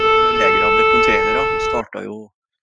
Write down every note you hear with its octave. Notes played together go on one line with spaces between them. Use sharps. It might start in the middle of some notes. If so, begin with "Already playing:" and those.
Already playing: A4
A4